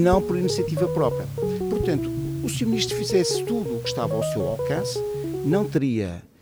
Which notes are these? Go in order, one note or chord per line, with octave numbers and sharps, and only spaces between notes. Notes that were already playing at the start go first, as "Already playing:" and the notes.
Already playing: A#3
D#2 G#4
C#3
A#4
G#2 G#4
A#4
D#3
C#5
D#2 B4
A#4
C#3
B4
G#2
A#4
F#3 G#4
C#2 F#4
G#4
B2 F#4
C#2 E4
C#3
E2
B2
C#2 F#4
B2 G#4
C#2 A#4
A#4
C#3 G#4
F#4
C#2 G#4
B2 A#4
D#2 B4
D#3
C#5
C#2 D#5
C#3 C#5
E2 B4
B2 B4
C#2 G#4
C#3
E4
C#2 F#4
C#3 G#4